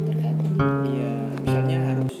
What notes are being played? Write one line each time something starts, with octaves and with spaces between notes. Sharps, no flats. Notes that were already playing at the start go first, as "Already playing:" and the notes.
Already playing: D#3
C#3
C3